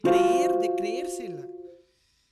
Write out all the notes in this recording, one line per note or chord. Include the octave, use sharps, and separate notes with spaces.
F4 F#4 C5 F5